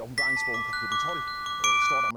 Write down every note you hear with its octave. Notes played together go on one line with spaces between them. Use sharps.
D6 B6
A5
D6
F#6
D6
D6
F#6
D6
D6 D7
F#6